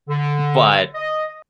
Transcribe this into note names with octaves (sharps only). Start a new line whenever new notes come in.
D3
D#5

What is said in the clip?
But